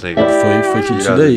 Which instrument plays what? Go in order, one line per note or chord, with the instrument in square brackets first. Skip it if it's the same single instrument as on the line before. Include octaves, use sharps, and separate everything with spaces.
[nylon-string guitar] E4 D5 E5 [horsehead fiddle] G4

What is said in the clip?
Legal. Foi, foi tudo isso daí.